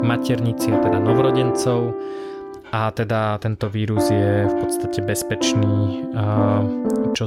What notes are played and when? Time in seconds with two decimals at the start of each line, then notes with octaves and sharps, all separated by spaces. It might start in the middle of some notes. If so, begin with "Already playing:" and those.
Already playing: C4 D4 E4
0.60 C4 E4
0.72 D4 F4
0.84 F4 A4
0.96 F4 A4
1.08 E4 G4
3.96 D4 F4
4.44 D4 F4
5.41 C4 E4
6.36 B3 D4
6.85 A3 C4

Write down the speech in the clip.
maternici a teda novrodencov a teda tento vírus je v podstate bezpečný, čo